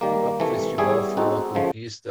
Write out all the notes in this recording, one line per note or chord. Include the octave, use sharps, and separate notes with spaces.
D#3 G3 A#3
C3 E3 A3
G3 B3 E4 G#4 C#5
G#3 C4 D#4 F#4 A4
C#3 F3 A3